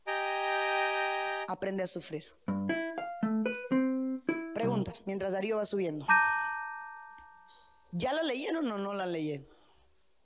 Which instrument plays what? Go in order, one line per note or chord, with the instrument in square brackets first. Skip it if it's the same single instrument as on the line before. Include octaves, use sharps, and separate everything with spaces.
[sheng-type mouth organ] G4 D#5 G5 G#5 A#5
[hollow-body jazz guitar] G2
E4
F5
A3
B4
C4
E4
C2
[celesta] A5 A#5 D6 G6 A#6 D#7